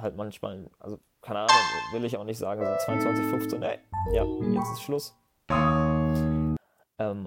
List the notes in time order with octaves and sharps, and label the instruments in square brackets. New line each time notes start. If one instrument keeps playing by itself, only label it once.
[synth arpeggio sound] A5 C6 G6
[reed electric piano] B4 C5 D5 [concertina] E5
[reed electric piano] A2 C4 D#4 [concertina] A4
[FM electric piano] F#2 A5
G#1 F2 A#4
D#4 F#4
A#2 G3 A#3 G#4
G5 B5 C#6
[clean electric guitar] D#2 [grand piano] C#5 C6 D#6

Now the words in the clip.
halt manchmal, also keine Ahnung, will ich auch nicht sagen, so 22, 15, ey, ja, jetzt ist Schluss. Ähm,